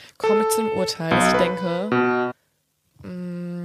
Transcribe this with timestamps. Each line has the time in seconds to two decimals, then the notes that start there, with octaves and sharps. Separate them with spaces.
0.24 A4
1.11 B1
1.34 B4
1.92 B2